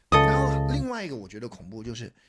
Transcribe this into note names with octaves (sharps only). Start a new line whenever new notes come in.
C#2 C#3 A4 D#5 D#6